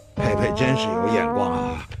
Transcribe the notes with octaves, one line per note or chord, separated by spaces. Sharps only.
G#3
A3
A#3
B3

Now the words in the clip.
佩佩真是有眼光啊！